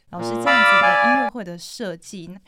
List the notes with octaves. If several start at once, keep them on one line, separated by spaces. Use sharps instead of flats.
A#2
D5 F5 B5 D6 E6
D5 G#5